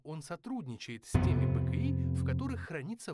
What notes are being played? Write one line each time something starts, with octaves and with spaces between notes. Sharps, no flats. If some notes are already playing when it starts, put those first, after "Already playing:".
F2 C3 B3